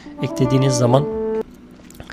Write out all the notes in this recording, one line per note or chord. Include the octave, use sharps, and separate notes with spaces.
D4
E4
D4
A3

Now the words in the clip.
eklediğiniz zaman